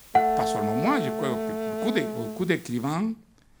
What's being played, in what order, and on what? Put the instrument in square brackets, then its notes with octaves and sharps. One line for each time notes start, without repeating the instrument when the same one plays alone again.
[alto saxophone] A3 [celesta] F#5